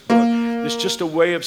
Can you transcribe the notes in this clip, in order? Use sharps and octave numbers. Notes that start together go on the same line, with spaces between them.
A#3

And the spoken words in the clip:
book. It's just a way of